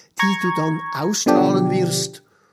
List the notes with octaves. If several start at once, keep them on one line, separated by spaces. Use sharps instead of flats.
A#5 C#6 G#6
B2 D3 F3 D4 G4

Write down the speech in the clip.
die du dann ausstrahlen wirst